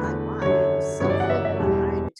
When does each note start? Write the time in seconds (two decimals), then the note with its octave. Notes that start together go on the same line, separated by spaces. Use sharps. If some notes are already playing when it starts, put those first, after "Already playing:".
Already playing: E2 D3 A3 B4
0.42 F#2 D3 F#3 C#5
1.00 G1 F#2 C#3 E3 C#5
1.10 D5
1.20 F#5
1.30 E5
1.45 E5
1.59 E1 E2 B2 G3